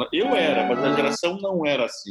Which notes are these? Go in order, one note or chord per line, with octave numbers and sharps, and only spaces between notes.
G3 C#4 F#5
F#5
D3 A#3 C#4 E5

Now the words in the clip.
Eu era, mas a geração não era assim.